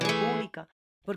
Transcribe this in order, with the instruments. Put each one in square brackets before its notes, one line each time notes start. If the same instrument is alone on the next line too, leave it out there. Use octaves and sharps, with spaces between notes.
[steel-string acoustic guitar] E3
G#4
A3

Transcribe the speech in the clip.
República, por